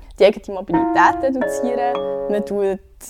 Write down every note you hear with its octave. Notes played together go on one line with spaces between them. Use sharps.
E4 F4
C#3 D5 D#5
D6